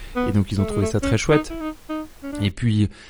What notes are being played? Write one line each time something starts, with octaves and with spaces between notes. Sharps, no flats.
B3
A3
G#3
A3
C#4
D#4
E4
D#4
D#4
C#4
D4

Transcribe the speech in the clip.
Et donc ils ont trouvé ça très chouette. Et puis,